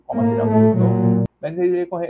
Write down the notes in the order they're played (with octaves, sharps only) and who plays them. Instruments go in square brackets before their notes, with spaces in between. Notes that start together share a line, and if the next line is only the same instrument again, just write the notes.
[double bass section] A2 A#3
A2 A3
A#2 F#3